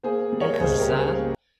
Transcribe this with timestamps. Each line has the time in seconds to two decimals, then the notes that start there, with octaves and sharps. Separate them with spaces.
0.03 A#3 G#4 C5
0.32 G3
0.41 A#4 C#5
0.60 C#2 G#4 C5
0.79 G4 A#4
0.88 C#3
0.97 G#4 C5
1.17 A#3